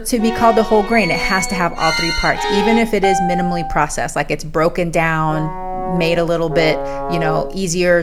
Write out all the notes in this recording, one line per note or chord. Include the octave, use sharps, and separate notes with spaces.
F#4 A#4
B3 C#7
A#5 F6 F#6 C7
G#4 A4 G5 G#5 A#5
G5
F#3
C#3